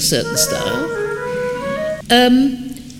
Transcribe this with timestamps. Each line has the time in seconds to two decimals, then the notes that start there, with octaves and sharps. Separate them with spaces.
0.22 A#4
0.35 D#5
0.45 C#5
0.57 B4
0.68 A#4
0.95 G#4
1.05 A#4
1.15 B4
1.60 C#5
1.76 D#5